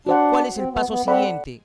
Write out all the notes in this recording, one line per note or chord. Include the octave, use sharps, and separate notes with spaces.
D4 F#4 C5 F#5
C4
B3
B3
C4 A4 D5 F#5 B5